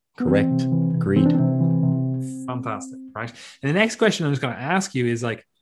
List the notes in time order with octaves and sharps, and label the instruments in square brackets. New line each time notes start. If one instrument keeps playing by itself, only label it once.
[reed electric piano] B3
E3 C4
C3
E3
C3
E3 C4
D4
C3 C4
E3
C3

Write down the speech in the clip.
Correct. Agreed fantastic, right? And the next question I'm just going to ask you is like,